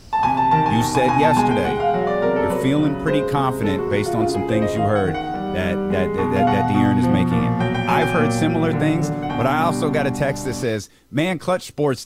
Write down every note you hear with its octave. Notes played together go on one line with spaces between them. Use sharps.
A5
C3 G#5
A5
D#3 A5
G#5
B2
G#5
B2 G#5
A5
G#3 G#5
G5
G#3 F#5
F5
F#3
D5
C3 A#4
A4
F#3 B4
C#3
G#3 C5
C3
G#3 A4
F#4
G#3 F#4
F4
C#3 F4
G#4
C#3 C5
D#5
D#3 F5
F#5
D#3
F#5
G3
G3
G#3
B2
F5
B2 F#5
B2
F3
A#2
F#3 G5
G5
F#3 G#5
G5
A#2
F#3
D3
D3
F#5
B2 G5
G3